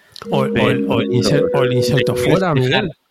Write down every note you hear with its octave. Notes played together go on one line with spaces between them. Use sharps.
G#3 A#4
C#4 F#4
G#3
C#4 F#4
B3 B4
F#4
B3
F#4
F#3